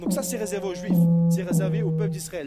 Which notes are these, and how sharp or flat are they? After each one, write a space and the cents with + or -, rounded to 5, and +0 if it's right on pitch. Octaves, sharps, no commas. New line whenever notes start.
F3 +45
E3 +40
D#3 +40